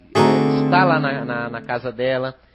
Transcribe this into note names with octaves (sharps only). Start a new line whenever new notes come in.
D3 A3 C4 D#4 F#4 G#4 B4 D6